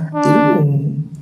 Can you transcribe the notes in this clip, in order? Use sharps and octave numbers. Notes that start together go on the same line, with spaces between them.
D4